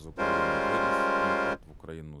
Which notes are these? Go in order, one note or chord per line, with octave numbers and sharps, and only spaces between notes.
G3 G#3 C#4 F4 A#4 C5